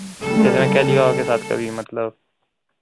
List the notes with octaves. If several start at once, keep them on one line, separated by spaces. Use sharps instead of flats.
C#3 G3 A#3 A4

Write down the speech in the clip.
जैसे मैं हम्म। कैलियो के साथ कभी मतलब